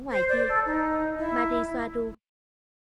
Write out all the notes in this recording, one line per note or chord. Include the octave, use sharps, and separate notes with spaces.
C5
D5
A4
D#4
E4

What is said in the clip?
ngoài kia. Marie Soaru